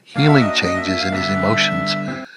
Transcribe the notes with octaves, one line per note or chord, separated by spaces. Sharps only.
A#3 D4 F#4 A#4 F5
E5
D#5
D#5
E5
E5
F5
D3 G3 B3 D4 E5
C4 E4